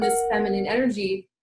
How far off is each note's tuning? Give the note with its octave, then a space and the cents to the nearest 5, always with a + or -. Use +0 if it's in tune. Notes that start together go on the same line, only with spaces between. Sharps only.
A#4 +0 F#5 +0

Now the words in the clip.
this feminine energy.